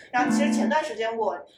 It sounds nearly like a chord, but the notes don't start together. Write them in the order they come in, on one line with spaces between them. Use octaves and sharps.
D4 F4 B3 A3